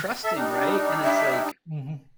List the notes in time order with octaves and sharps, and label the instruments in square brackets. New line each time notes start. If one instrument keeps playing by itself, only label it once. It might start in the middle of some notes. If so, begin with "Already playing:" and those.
[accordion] A4 E5
G3 D4 D#4
[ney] E5